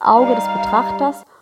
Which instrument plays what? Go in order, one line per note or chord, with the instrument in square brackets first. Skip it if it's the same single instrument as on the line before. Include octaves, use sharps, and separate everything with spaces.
[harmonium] G3 [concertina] D#4 [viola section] F5